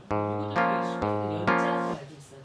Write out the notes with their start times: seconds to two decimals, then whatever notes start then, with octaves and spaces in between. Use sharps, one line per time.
0.11 G#2
0.56 F3 A#3 C#4 F4
1.02 G#2
1.47 F3 A#3 C#4 F4